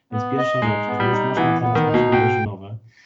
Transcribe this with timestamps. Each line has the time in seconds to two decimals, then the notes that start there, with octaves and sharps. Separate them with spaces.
0.12 B3
0.38 D#5
0.62 G#3 D#4
0.87 B3
1.00 G3
1.12 D#4
1.37 E3 B3
1.62 B3
1.75 D#3
1.87 D#4
1.94 B2
2.12 B2 G5